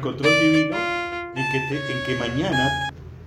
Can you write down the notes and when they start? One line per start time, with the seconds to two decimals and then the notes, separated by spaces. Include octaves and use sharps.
0.23 D5
0.72 F4
1.37 A5
1.74 C#5
2.53 G#5